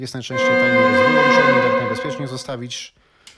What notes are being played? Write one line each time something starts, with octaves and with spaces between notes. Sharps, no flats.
B3 C5